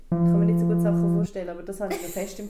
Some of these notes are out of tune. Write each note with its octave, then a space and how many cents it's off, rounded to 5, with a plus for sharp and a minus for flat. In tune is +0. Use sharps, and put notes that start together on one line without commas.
F3 -40